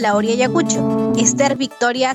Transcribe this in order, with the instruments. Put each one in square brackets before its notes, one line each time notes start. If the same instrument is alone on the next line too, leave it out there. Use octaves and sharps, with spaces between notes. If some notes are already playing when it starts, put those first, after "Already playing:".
Already playing: [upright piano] G#3
G#3
[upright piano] C#3 [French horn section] A3
[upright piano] C#3
B2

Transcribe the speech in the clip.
la Oria Ayacucho, Esther Victoria